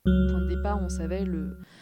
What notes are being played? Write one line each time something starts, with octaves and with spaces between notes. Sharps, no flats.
C#2 F#3 F6